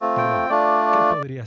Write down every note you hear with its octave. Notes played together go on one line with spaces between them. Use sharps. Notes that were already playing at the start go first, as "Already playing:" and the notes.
Already playing: A3 C4 F4
G5
A3 D4 F4 D5